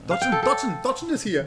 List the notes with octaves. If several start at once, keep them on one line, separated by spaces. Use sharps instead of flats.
F5
G5
A4
A4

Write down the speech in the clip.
Dodgen, Dodgen, Dodgen ist hier.